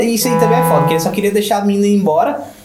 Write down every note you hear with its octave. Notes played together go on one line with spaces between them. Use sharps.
E3